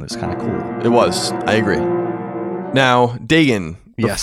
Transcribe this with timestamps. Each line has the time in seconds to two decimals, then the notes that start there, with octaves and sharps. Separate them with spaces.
0.10 A#2
0.26 C2
0.40 A#3
0.55 A#3
0.71 A#2
0.86 A#2
1.00 F#3
1.15 C2
1.30 C2
1.45 A#2
1.60 F3
1.75 A#2
1.90 C2
2.05 C2
2.21 C2
2.35 C2
2.51 F#3
2.65 D4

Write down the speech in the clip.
It was kind of cool. It was. I agree. Now, Dagan, Yes.